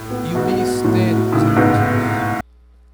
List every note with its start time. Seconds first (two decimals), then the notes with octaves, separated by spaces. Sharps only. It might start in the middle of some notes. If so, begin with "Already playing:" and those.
Already playing: A2
0.10 B3
0.35 G#2 B2 F#4
0.60 F#4
0.84 A2
1.08 F#4
1.32 G#1 A2 C#3
1.56 G#2 B2 B3